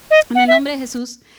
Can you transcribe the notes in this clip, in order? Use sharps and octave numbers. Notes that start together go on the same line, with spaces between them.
D#5
F#5
E5